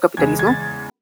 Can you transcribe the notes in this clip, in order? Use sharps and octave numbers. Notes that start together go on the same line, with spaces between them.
E2 C#3 G#3 G#6
G#6
A6